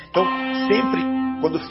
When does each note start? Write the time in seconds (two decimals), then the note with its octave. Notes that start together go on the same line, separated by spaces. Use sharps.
0.15 C4 C6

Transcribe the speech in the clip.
Então, sempre quando